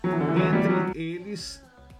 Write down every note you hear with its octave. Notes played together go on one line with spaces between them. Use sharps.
F#3
E3
D3
E3
F#3
G3
F#3